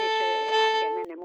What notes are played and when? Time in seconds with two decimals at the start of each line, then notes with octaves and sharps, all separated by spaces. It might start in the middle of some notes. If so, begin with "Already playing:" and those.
Already playing: A4
0.51 A4